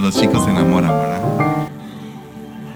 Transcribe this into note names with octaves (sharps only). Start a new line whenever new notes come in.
G3 C4 C#4 E4 A4
D1 F#2 D#3 B3 C6 G7
B1 G3 C4
A4 C#5 F5 D6
A#2 D#3 G#3
D3 D#3 F#5 D6 C7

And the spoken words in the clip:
los chicos se enamoran, ¿verdad?